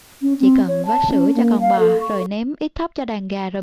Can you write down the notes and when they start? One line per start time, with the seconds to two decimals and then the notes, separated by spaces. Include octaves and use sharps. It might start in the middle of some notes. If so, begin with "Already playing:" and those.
0.22 C#4
0.39 C4
0.67 C#5
0.86 A5
1.11 C#4
1.35 A#3
1.60 F5
1.79 A4
2.00 C#6